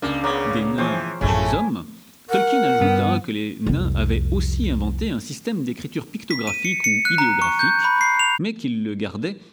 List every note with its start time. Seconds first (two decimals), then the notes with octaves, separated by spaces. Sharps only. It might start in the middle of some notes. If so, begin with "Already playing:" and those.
0.02 C#2 A#3 D4
0.24 C#3 A#3 B3 A#5
0.78 E3 F3 C#4 C5 G5
1.21 A1 F#2 C#3 A3 E4 G#5
2.30 A#4 F#5
2.80 G2 B3
3.66 C2 F2
6.31 B6
6.47 D#7
6.65 C#7
6.84 C#7
7.05 F#6
7.18 A#5
7.42 C#6
7.59 G6
7.84 B5
8.01 C7
8.19 F7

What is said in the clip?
des nains et des hommes, Tolkien ajouta que les nains avaient aussi inventé un système d'écriture pictographique ou idéographique, mais qu'ils le gardaient